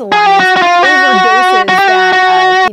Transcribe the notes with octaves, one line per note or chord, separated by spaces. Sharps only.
G#4
G4
F#4
F#4
F4
F#4
F#4
G4
F#4
F#4